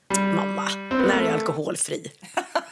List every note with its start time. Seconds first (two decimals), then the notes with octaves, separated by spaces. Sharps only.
0.10 G3
0.91 C4
0.99 B3
1.05 A#3
1.13 A3